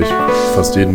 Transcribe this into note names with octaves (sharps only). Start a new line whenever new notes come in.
A3
F#4
D4
B3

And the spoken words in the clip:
ich fast jeden